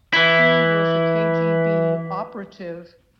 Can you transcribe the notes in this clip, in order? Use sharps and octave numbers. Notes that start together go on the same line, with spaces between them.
E3 E4